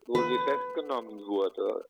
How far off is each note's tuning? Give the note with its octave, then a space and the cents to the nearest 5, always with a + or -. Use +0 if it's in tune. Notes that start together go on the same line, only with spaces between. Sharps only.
B4 +20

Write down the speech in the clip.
wo sie festgenommen wurde,